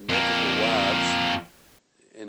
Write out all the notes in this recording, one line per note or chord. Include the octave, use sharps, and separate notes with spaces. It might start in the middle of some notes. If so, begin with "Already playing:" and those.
F2 A#3